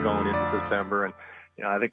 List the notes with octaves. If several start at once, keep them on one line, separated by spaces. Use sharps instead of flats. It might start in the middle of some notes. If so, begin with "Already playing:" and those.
Already playing: F2 D3 A3
D5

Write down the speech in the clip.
going into September, and you know, I think